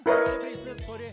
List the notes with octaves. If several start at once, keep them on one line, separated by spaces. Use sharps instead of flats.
E4 A#4 B4 C#5 D#5